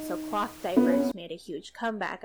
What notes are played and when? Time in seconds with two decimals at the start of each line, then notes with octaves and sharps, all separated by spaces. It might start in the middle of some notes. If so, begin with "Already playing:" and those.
Already playing: D#4
0.76 B3
0.89 C#4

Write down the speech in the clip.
So cloth diapers made a huge comeback.